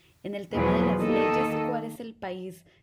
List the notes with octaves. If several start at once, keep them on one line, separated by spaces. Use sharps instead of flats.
E2 B2 F3 F#3 G#4 B4
D#3 A#3 A4 D#5